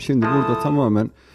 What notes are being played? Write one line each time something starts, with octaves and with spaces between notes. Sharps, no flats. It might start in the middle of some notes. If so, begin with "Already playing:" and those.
F3 G#3 E4 A4 A5 D#6